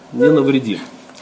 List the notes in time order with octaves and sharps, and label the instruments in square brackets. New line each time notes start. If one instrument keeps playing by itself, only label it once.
[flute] B4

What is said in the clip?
не навреди.